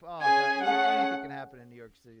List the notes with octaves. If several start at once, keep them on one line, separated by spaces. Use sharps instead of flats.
C#4 G#4 G#5
A3 C#4 G#4 F#5